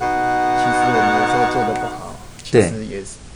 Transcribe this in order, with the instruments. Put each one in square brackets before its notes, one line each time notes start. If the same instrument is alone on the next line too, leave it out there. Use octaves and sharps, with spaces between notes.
[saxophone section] B2 D#4 F#5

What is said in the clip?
其实我们有时候做的不好，其实也是